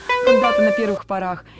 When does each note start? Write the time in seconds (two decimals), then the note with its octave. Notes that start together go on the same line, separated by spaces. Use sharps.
0.09 B4
0.27 C5
0.44 D5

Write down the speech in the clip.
когда-то на первых порах.